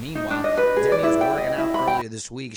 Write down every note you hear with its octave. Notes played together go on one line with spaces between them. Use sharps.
D#4
D4
D#5
B4
G#4
D5
E4
G5
D#5
E4
B5
G5